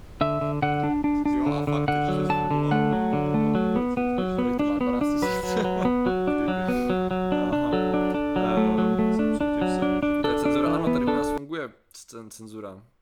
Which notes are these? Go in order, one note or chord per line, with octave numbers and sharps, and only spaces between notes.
D3 E5
D3
D3 F#5
D4
D4
D4
D3
D3
D3 F#5
F#3
D3 A5
D3
A3 F#5
F#3
D3
A3
F#3
B3
B3
F#3
B3
D4
B3
D4
F#3 B4
F#3
F#3
B3
F#3 F#4
D4
F#3
B3
F#3
F#3
D4
D4
F#3 A4
D4
D4
F#3
A3
F#3
A3
D4
D4
F#3
D4
D4
D4 A4
D4
E3
B3
D4 A4